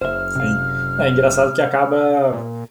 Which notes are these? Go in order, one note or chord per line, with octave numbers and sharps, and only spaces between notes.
F#1 C5 E5 F6
C3 F5
A#2